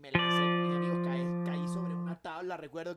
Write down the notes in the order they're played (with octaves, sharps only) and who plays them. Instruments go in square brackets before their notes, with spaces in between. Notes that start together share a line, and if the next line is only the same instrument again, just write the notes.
[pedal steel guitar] F3 D5